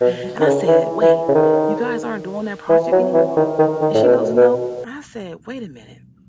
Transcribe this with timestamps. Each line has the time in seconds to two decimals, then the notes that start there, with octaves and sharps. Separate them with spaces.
0.01 B2
0.41 D#3
0.46 C#3
0.68 E3
1.02 E3
1.29 C#3
1.35 D#3
2.69 E3
2.92 F#3
3.14 E3
3.37 D#3
3.59 D#3
3.81 D#3
3.94 A2
4.04 B2
4.37 B2